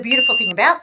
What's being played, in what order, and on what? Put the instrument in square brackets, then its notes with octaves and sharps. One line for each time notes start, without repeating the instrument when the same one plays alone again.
[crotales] F7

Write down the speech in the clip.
beautiful thing about